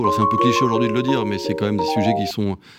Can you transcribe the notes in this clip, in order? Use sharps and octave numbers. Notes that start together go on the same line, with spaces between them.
D#4 G#4 C#5 C6
C#6
F4 A#4 C#5 C#6
C6
F4 G#4 C#5
F4 G#4 C#5 A#5
D#4 G4 A#4 C#5
D#4 A#4 C#5 A#5
G5
D#5
F5
G4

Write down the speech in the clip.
Alors c'est un peu cliché aujourd'hui de le dire, mais c'est quand même des sujets qui sont